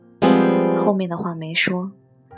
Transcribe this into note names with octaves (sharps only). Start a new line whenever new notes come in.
F3 G3 G#3 B3 C4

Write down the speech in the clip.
后面的话没说。